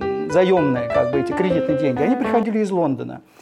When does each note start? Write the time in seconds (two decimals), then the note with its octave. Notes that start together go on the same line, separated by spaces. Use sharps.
0.01 G4
0.30 B4
0.57 B4
0.76 D5
0.90 E5
0.94 D5
1.13 F4
1.31 D4
1.50 C4
1.69 C4
1.96 B3
2.24 A3